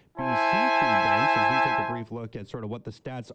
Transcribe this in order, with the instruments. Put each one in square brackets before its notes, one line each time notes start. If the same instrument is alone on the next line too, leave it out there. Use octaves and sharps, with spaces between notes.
[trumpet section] E4 C5 E5 G#5 A5